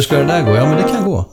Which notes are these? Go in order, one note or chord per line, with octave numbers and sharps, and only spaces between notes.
F2 D#3 G#3 F4
G4
D5
D#4
C4
A#3
D#3 C4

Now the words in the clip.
ska det där gå. Ja, men det kan gå.